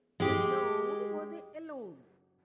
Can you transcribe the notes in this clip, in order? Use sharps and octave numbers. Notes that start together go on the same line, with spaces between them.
G#3 G4